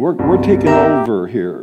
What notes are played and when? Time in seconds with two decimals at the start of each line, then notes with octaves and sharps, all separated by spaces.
0.19 G1 C2
0.66 G4 A#4 E5 A#5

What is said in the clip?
We're, we're taking over here.